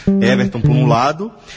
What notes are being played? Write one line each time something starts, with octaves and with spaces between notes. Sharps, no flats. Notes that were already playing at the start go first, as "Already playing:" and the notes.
G3
D3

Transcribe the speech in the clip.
Everton por um lado